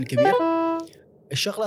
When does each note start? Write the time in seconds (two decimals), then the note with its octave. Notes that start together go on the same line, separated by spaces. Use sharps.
0.17 D5
0.25 G4
0.32 B4
0.40 E4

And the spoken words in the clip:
الكبير الشغلة